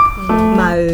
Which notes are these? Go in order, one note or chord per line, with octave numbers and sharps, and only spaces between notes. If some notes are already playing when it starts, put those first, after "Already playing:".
Already playing: D6
A3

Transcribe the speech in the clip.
Ừ. mà